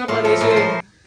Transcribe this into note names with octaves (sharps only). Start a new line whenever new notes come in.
A2 F4
F3 A4
A2 A#4
C5
F3 A#4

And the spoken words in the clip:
aparecen,